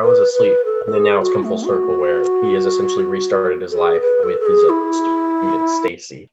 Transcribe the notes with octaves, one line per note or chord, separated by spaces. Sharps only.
B4
B4
A4
A4
G#4
F#4
A3
F#4
A4
G#4
B4
A4
A4
G#4
E4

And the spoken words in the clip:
I was asleep." And then now it's come full circle where he has essentially restarted his life with his uh, student Stacy.